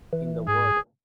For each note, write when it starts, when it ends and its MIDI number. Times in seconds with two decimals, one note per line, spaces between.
0.13 0.47 52
0.47 0.71 44
0.47 0.79 68